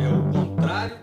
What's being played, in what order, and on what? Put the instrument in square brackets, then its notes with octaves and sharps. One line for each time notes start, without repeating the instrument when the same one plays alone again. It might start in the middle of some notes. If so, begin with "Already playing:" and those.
Already playing: [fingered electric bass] G2 D3
E3 G3
G3
D3 F#3
E3